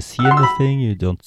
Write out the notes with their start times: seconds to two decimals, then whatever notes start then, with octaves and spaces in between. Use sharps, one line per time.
0.19 E6
0.25 F#5
0.31 C6
0.37 E6
0.43 B5